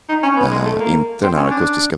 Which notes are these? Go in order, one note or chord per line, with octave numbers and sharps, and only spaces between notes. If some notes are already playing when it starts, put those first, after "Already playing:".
D#4
C#4
B3
G#3
A3
A#3
C4
C#4
D4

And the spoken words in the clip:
Uh, inte den här akustiska